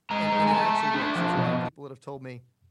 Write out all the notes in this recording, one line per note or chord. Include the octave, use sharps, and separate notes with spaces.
G#3 A#5
G#3
G#5
A3 A5
A3
D4
F3
B2